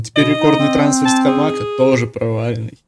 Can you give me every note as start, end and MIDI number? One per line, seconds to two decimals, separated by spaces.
0.16 0.33 47
0.16 0.87 75
0.40 0.55 63
0.59 1.62 60
1.05 1.20 81
1.27 2.11 68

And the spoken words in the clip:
Теперь рекордный трансфер с Камака тоже провальный.